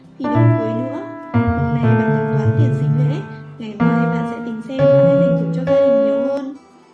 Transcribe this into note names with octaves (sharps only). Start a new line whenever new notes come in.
D4
A#2 E4
A2 A#3
F2
C#3
D3
A#2 A3
D3
C#3
A2
A#2
C#3
D3
E3 A#3
D3 C#4
C#3
E3
F3
E3
C#4